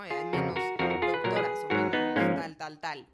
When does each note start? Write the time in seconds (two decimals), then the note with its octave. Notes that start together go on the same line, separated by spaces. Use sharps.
0.10 F4 G#4
0.33 F2 C#3 F3 F#4 A#4
0.56 F#4 A#4
0.79 F2 F3 F#4 A#4
0.90 F#4 A#4
1.02 F4 G#4
1.14 B4
1.24 A#2 F#3 A#4
1.36 G#4 B4
1.70 G#2 F#3 F#4 A#4
1.93 B3 D#4
2.16 G#2 F3 A#3 C#4